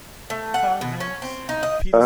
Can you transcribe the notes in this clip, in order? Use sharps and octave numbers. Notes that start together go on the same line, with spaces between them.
A3
F#5
B2
C#4
C4
D#4
D#5